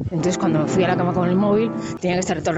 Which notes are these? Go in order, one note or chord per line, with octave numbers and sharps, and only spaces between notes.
F3 A3 E4 G4
A#2 E3
D3
C3 F3 A3 E4 G4
C3
C3 E3
A#3 D4
E3
A#3 D4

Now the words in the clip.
Entonces cuando me fui a la cama con el móvil tenía que estar todo el